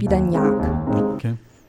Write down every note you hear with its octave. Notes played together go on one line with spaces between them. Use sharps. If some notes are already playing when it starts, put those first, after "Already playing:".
D#2
C#3 G#3 C4 D#4
D#2
C#3 G#3 C4 D#4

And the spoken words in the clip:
Wiedeinjak. Ja, okay.